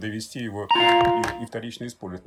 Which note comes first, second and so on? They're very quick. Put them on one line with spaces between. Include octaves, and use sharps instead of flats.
A#5 F4 F5